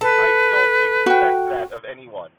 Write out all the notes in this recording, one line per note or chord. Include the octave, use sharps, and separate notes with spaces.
A4 B4
F#4 G5